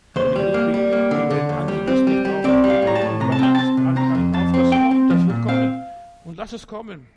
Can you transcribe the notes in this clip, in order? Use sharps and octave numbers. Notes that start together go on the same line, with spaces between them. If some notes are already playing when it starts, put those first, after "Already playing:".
D#2 C5
G3
A#3
G3
A#3
D3
D3
D#2
G3
C4
G3
G3
C4 D5
G3
F5
A2 A#5
A5
A2
C3 A#5
A5
C4 G5
C4 A5
C3
C4 A#5
F2
F2 A5
C4
C4 G5
C4
F3
A#2
C4 F5